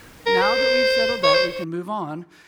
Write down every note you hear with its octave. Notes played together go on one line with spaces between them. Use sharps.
A#4
C5
C#5
C5